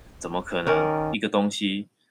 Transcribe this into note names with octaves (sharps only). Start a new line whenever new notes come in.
D#3 C#4 A#4 D5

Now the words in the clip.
怎么可能一个东西